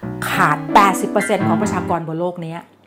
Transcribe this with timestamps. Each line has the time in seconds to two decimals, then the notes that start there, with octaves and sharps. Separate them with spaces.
0.03 B1
0.31 D#3 C#4 G#5 B6
0.69 B3 C#4 D4 E4
1.19 F6 G6 A6 B6 C7
1.40 A2 D#3 A3 E4
1.59 F2 G#2 G3